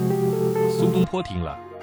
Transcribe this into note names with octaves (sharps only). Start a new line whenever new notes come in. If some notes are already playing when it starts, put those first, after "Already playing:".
Already playing: C3 F3 G#3 F#4
G4
A4
A4
C3 F3 G#3